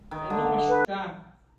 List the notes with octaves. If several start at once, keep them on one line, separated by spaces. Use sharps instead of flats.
D#3
D3
B4